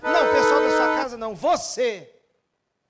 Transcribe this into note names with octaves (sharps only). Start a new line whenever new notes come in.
D#4 A4 B4